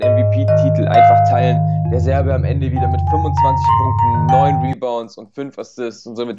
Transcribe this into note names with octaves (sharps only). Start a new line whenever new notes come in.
G#2 D#5
D#3 D#5
G#2 F5
D#3
F2
C#3
F2 G5
G#5
C#3
A#5
A#5
G#2 C6
A#5
D#3
G5